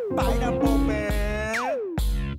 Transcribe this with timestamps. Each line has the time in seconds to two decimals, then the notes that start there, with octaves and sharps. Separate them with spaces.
0.10 F#2 C4
0.27 F#2 A#3
0.44 F3 C4
0.61 D#3 C#4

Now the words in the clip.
pineapple pan.